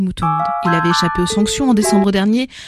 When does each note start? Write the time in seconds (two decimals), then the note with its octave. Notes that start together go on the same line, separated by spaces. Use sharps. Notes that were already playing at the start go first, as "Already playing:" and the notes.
0.22 G#5 C#6 D6 E6
0.40 F5
0.65 A5 C6 E6 G6 G#6
0.90 A5 D6 F#6 A6
1.30 A4
1.82 F#4 G4 E5 G#5